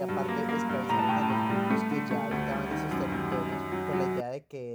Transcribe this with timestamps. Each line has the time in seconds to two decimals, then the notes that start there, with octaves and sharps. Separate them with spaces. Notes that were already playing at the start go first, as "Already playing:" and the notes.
Already playing: F#3
0.09 G2
0.29 A#3
0.49 A#3
0.69 G2
0.89 A2 A#5
0.99 A5
1.09 A2 G5
1.18 A5
1.30 A2
1.50 G3
1.70 A3
1.91 D3
2.11 A3
2.31 D2
2.51 G3
2.71 D#3
2.91 F#2
3.12 D#3
3.32 F#2
3.52 F#2
3.72 F#3
3.93 F#3